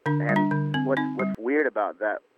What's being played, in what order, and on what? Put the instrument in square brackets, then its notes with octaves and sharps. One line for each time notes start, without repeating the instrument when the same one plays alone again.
[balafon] D3 D4
G3
D4
D3
C4
C4 D#4
G3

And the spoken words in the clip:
And what's what's weird about that